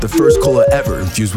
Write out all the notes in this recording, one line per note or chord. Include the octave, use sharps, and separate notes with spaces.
E4
A#4
G4
C#5
C#5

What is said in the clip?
the first cola ever infused